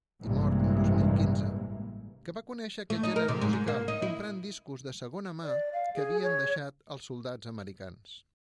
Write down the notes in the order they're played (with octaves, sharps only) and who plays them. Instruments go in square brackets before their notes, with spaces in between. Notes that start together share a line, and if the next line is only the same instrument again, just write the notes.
[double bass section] A1 G2 C3 E3 G#3 A#3
[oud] A3
D#4
A#4
C3
G#2
G#2
A#3
D#4
E4
[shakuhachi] D5
F5
G#4
C#5